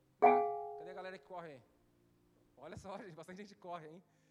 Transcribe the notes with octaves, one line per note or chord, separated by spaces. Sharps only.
G#4 F5 G5 G#5